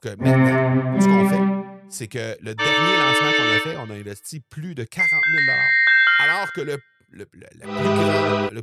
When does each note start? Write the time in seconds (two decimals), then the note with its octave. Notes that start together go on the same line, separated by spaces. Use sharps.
0.22 C3
0.94 G3
2.58 D#4 A4 D5 D6
4.99 C7
5.23 G6
5.38 A#6
5.60 C7
5.87 G6
6.07 F6
7.61 G#2 G4 B4 E5 D#6